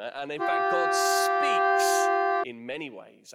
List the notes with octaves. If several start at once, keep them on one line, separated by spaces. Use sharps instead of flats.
F4 G4